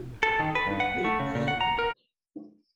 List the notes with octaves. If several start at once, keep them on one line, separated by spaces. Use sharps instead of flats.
A4
D#3
B4
G2
F#5
A3
C#3
A#2
F#5
A#5
A#4